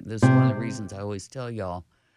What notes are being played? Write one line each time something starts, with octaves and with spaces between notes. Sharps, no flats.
C3